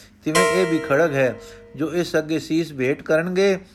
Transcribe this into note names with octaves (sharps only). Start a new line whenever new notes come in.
A#4 E5 C6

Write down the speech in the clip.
ਤਿਵੇਂ ਇਹ ਵੀ ਖੜਗ ਹੈ, ਜੋ ਇਸ ਅੱਗੇ ਸੀਸ ਭੇਟ ਕਰਨਗੇ,